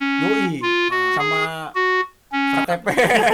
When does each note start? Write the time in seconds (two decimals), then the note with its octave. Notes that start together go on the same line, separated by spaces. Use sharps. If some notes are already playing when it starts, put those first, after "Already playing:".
Already playing: C#4
0.62 F4
0.91 F#4
1.19 G#4
1.75 F#4
2.32 C#4